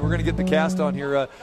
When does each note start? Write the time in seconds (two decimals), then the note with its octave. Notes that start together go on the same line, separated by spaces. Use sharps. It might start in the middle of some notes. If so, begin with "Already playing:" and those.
0.02 A1
0.38 F#3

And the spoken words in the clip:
We're going to get the cast on here uh,